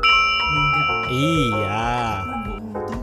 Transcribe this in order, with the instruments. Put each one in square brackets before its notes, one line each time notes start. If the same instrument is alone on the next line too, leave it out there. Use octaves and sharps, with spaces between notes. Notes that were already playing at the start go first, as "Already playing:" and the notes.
[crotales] E6 D7 F7